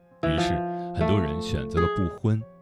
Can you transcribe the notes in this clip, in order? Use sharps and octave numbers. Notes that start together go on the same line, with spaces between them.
E3
F3
A3
G#4